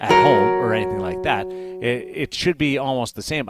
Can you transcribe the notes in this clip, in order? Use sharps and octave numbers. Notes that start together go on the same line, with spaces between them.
F#3 A#4